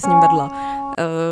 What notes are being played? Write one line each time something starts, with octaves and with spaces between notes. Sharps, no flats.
C#4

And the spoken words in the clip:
s ním vedla. Eh,